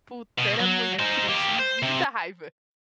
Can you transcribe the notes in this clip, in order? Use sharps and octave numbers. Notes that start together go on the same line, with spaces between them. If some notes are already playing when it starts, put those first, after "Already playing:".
B2
F#3
D#4 C5
A#3 G4
C5
C3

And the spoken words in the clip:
Puta, era muito triste, muita raiva.